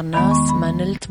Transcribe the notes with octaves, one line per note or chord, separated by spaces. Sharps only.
E2 D#3 G#3 B3 B5
C#6
B5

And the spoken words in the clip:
الناس ما نلت